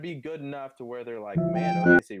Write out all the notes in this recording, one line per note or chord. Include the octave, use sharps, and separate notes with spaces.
E3 F3 E5
G5
F2 F#6